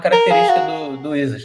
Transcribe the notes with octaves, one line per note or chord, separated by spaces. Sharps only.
A#4
G#4 F5
F#4 F5